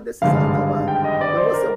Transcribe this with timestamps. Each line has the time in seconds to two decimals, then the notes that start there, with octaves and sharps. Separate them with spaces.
0.22 G#1 G2 D3 G#3 F5
0.88 G5
1.04 D#5
1.21 D5
1.37 C5
1.54 A#4